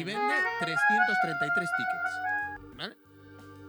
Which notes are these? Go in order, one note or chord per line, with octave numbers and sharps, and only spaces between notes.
G#4
F#4
A#4
F5
G#5
F#5
F5
F5
F5
F#5
F5
F#5
G#5